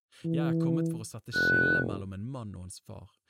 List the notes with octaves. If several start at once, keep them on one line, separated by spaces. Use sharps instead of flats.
E3
F1 F#6